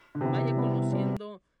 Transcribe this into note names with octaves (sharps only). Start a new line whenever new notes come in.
D3
C3 E3 B3 E4
G3 B3 E4
B2 G3 C4